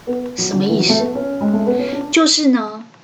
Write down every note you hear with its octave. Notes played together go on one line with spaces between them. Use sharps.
B3
F#3
D3
E3
F#3
A3
B3
C#4
G#3
A3
B3
C#4
D4